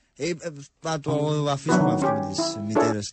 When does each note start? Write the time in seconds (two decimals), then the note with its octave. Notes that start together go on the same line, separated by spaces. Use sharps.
1.08 C#3
1.69 F#3 B3 D4 E4 F#4 B4
1.80 D#3
2.02 C#4 G4
2.38 E4
2.75 D4 E4 F4 G#4 A4 C#5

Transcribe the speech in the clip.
Ε, ε, να το αφήσουμε αυτό με τις μητέρες